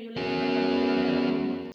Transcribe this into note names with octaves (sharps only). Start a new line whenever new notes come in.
F#2 B3 G#4